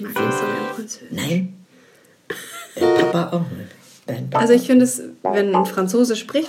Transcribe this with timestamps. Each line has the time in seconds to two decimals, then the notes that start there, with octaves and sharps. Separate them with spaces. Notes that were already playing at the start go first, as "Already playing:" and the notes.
0.16 D3 B3 G4 B4 C5
2.81 F4 F#4 A4 A#4 D#5
4.34 D4 E4 A4 D5 D#5
5.25 F#2
5.54 D4 G#4 A4 B4 C5 D5